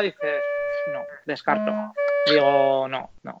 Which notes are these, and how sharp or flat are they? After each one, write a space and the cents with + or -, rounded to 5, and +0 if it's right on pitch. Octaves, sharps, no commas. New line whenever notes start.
D5 -30
G#3 +40
D5 -45